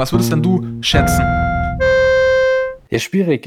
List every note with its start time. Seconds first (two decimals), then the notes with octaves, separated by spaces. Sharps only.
0.14 A#2
0.94 D#1 B1 E2 F5
1.81 C5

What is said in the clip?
Was würdest denn du schätzen? Ja, schwierig.